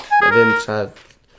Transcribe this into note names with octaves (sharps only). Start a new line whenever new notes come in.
G#5
G#4
A#4